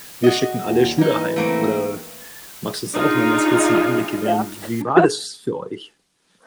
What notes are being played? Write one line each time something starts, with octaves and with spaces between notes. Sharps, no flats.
F#4 D#5
D#2 A#2 F4
E3 A#3 D#4 B4
A3 A#3 C4
D4 D#4 F4 G#4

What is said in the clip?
wir schicken alle Schüler heim. Oder magst du uns da auch mal einen ganz kurzen Einblick gewähren? Ja. Wie, wie war das für euch?